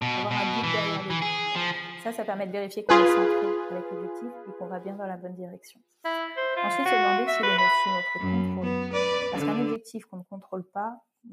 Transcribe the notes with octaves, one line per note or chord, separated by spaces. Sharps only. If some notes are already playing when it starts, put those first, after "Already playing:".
B2
B2
E3
E3
G#4
F3
F4 G#4 B4
E4
C5
F4
F#4
E5
B4
B5
B5
F#2
B3
B4 D5
D3